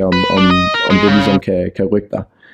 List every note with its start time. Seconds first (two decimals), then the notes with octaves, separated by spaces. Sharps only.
0.12 B4
0.38 D4
0.51 D#5
0.74 A#4
0.90 G#3
1.07 C#3